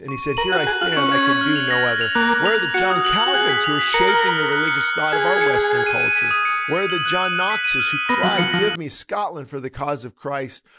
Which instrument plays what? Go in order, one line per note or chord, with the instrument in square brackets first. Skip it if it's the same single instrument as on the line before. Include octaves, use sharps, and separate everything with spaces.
[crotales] C#6
D#7
[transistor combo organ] A#4 [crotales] F#7
[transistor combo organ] F#4 [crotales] F#6
[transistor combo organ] G#4 [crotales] F#6
[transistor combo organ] F4 [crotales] F#7
[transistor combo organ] C#4 [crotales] C#7
[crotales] G#6
G#6
F6
F7
A#6
A#6
F7
[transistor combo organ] A#3 [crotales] F#6
[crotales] F#6
F7
A#6
[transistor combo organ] F#4 [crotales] C#7
[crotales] D#6
F#7
F#7
[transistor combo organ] F#4
[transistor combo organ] G#4 [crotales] F#6
[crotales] B6
F7
B6
[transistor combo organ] A#4 [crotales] C#7
[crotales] F6
F6
F6
F#6
C#7
C#7
F#6
[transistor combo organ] G#4 [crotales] G#6
[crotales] G#6
C#7
G#6
G#6
D#7
D#7
B6
D#6
C#7
C#7
C#7
F#7
F#6
D#7
F#6
B6
D#7
F6
D#7
[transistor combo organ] B3 [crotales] A#6
[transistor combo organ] F#3 [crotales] F#7
[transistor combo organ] F3 [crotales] C#7
[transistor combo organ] F3 [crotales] A#6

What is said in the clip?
And he said, here I stand. I can do no other. Where are the John Calvins who are shaping the religious thought of our Western culture? Where are the John Knoxes who cried, give me Scotland for the cause of Christ